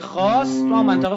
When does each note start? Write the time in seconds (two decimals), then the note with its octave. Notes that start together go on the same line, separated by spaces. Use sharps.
0.21 C3